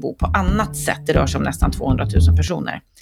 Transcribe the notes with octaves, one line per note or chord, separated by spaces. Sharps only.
E2
D3
E2
G3
G#2
E2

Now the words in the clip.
bo på annat sätt. Det rör sig om nästan 200 000 personer.